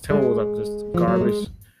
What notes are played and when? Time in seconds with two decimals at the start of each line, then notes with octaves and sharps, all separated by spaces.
0.10 G#3
0.94 F3
1.08 F#3
1.21 G#3